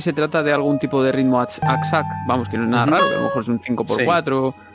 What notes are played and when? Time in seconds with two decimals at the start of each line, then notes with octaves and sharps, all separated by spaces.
0.39 D#5
1.62 G2 D#3 G5 A5
2.99 C#5